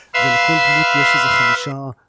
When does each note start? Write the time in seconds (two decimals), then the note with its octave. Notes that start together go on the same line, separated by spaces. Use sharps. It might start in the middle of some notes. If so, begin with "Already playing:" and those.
0.14 B4 E5 F5 C6 E6